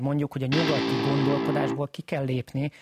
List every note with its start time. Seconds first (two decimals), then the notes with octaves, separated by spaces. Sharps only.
0.53 C#4 E4 G4